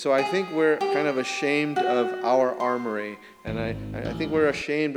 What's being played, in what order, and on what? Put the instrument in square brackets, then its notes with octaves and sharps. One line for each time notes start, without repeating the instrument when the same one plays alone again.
[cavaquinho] G#4
G4
F#4
C6
[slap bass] G#1
A1
F#2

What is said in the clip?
so I think we're kind of ashamed of our armory, and I, I think we're ashamed